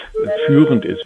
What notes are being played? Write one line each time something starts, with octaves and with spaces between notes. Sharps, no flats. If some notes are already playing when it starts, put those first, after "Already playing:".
A4
D#5
A#4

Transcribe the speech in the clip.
führend ist.